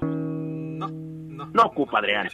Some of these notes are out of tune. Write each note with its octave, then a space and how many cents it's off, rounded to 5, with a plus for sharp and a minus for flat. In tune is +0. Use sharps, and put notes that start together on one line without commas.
D#3 +35 C#4 +10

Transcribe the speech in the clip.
Mm, no, no. No ocupa, Adrián.